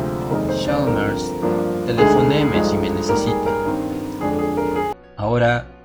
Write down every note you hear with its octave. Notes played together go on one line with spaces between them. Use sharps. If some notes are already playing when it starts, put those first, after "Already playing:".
Already playing: D2 C3 F3 G#3 C4
F1 D#2 D#3 G#3 D#4 A#4
C5
D5
G2 D3 F3 C4 A#4
G2 F3 A#3 D4
D2 D3 G#3 D#4 G#4
G2 D3 F3 G#3 D#4
G#2 G3 A#3 A#4
G#4
A#4
G2 D#3 G3 C4
F2 D3 G#3 D4 G#4
G#4
A#4
G#4